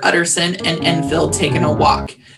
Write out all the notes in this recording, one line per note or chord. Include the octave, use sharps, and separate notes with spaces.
A#3
C#3
F#1
G4
B2
A2
C#2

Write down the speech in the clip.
Utterson and Enfield taking a walk.